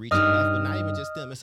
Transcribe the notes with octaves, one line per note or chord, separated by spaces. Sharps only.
G2 D#4 D#5 D#6 F6